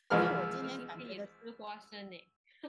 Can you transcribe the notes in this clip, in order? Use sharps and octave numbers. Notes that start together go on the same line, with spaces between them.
C2 E3 F3 G#3 B5 F6